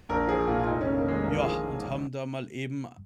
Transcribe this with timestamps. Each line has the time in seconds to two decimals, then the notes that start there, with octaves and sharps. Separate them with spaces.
0.09 A#1 A#4
0.27 F3 G#4
0.47 A#2 F4
0.59 F4
0.66 F1 D#4
0.81 C#3 C#4
0.94 A#3
1.05 D#2 G#3
1.23 A#1 A#3
1.35 F4
1.42 F3 G#4
1.61 G#2
1.80 G#1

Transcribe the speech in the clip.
Mhm. Ja, und haben da mal eben